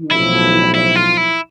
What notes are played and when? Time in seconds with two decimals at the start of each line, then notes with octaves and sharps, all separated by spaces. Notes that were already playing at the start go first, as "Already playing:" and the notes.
0.11 B1 A2 F3 E4
0.75 E4
0.95 F4
1.17 E4